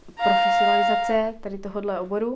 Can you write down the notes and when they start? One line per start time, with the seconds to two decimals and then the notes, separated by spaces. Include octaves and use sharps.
0.19 F5 A#5